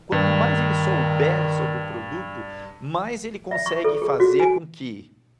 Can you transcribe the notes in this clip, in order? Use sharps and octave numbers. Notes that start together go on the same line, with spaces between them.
G2 D#3
E5
C#6
A4
G#4
F#4
G#5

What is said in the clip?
Quanto mais ele souber sobre o produto, mais ele consegue fazer com que